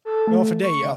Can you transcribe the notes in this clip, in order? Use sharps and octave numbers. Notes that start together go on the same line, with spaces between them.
A4
A3
C#6